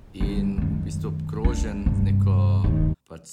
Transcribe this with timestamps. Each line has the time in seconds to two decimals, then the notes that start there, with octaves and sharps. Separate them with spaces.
0.20 D3 G3
0.58 F#2 D#3
1.45 D4
1.86 G2 C3
2.64 D1 D#2